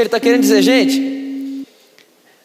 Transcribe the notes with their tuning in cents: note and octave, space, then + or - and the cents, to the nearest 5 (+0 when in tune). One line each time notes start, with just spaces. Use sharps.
C#4 -45
C#4 -35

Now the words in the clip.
Ele está querendo dizer, gente,